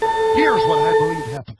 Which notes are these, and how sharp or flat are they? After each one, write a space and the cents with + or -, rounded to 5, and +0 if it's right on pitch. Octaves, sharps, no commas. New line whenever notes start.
A4 +0 A5 +35